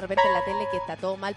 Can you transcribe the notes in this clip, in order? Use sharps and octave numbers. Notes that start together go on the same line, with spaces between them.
C#5 A#5 B5 G#6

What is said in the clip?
repente en la tele que está todo mal